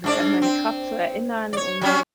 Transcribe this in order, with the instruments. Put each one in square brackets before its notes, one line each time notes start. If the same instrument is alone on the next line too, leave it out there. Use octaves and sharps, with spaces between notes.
[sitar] G#2 D4 D5
C4
C#5 D5
F#3 G3 C#4